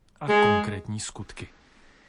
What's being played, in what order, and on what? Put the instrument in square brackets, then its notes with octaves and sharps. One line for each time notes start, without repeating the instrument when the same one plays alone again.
[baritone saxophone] G#3